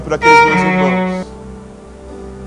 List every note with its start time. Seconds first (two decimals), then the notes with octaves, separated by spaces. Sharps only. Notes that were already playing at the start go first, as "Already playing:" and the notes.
0.22 A#4
0.51 F#3